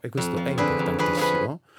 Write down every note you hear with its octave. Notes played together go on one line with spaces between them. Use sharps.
F2
F3
D3 G#4 B4
F2
F2 G#4 B4
F3 G#4 B4